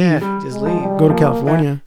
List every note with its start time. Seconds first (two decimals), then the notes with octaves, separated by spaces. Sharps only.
0.22 G3
0.51 G#3
0.66 F3
0.81 G3
1.10 F3 A#3
1.47 E3